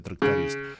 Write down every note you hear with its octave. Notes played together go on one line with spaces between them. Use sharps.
C#3